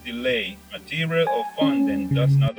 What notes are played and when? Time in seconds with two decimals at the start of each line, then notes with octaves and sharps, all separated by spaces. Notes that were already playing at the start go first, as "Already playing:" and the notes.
1.27 G#5
1.61 C#4
2.11 C#3